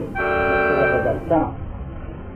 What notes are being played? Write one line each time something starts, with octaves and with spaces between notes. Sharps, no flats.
F#2 G3 A3 G5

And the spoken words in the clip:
em sua redação